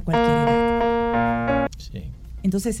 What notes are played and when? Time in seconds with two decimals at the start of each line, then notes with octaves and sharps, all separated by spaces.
0.13 A#3
0.47 A#3
0.80 A#3
1.14 A#2
1.48 C#4